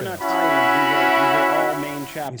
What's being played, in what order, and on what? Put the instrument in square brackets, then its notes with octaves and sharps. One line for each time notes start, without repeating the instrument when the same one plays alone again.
[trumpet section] C#4 E4 F#4 E5 F#5 B5